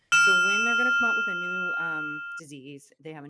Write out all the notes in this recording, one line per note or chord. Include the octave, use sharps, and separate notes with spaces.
F6 E7